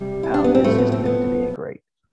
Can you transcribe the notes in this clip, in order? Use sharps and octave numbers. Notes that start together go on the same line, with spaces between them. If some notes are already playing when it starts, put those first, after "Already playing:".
Already playing: C3 G3
E4
D4
B3
C4
A2 F3 A3
B3
C4
B3